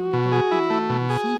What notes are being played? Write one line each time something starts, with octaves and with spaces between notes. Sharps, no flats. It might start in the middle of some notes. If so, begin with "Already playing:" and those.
Already playing: F#4
B2
G#4
E4
A3
B2
G#4